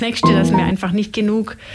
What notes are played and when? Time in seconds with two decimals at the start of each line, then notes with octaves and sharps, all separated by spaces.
0.23 E2 E3 A#3 C6
0.54 A#5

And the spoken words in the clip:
Nächste, dass wir einfach nicht genug